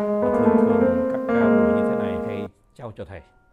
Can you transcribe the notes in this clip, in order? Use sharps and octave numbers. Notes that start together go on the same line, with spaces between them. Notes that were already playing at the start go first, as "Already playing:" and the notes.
Already playing: G#3
B3
A#3
A3
A3
A#3
C4
A#3
G#3